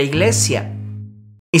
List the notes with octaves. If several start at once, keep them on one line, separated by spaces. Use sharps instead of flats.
G#2 C4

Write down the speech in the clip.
iglesia. Y